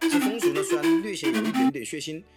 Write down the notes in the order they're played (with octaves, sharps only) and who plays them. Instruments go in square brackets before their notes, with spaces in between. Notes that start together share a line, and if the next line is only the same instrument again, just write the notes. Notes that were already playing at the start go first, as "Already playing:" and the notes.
[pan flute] E4
D4
C4
F4
G4
F4
E4
E4
A3
A3
C4